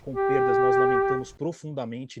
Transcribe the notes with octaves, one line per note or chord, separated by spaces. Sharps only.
G4